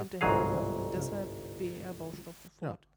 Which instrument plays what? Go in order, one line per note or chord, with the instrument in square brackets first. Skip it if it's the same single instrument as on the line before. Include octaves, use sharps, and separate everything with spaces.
[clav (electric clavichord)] G1 C2 G#2 F#3 G#4 F5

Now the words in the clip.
hinterhergeworfen. Ja. Und deshalb BER-Baustopp Ja, sofort.